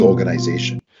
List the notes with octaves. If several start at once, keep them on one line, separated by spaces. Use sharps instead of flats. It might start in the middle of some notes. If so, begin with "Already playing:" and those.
B2 G3 B3 F4
F4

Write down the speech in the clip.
organization.